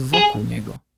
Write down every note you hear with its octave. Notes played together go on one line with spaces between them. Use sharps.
G#4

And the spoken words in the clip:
wokół niego.